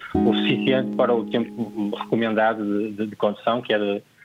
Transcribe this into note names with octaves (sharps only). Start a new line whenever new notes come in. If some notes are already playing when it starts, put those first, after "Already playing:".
G#3 C#4 D#4 F#4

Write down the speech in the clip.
o suficiente para o tempo recomendado de, de, de condução, que é de,